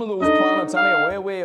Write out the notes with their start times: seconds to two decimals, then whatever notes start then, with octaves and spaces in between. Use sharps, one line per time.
0.21 D4 D#4 A4 D#5
0.76 F5